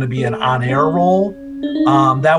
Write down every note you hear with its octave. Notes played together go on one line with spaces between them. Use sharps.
A3
C#4
D4
D#4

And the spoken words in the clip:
to be an on-air role, um, that